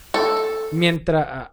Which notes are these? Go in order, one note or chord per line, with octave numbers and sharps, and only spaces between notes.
A4